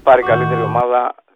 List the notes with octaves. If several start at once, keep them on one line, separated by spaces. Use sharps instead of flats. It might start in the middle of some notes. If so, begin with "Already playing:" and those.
A2 D#3 F#4 D6 G6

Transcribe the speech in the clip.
πάρει καλύτερη ομάδα